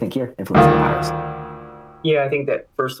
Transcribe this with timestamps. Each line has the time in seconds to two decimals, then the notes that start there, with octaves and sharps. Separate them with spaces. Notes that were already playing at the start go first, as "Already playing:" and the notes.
0.55 D2 D#3 F4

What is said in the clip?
think here? Influence superpowers. Yeah, I think that first